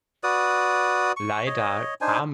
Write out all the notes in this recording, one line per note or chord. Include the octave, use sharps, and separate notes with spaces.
F#4 B4 D5 D#6
C#6
C#5 D#5
D4 D#4 C5 G#5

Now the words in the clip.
Leider kam